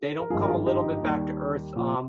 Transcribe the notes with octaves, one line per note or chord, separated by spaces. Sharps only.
A#4
G#1 G2 F3 F4 G#4
A#4
F4 G#4
D#4 G4
D#2 D#3 G3
A#2 F3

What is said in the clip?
they don't come a little bit back to earth um,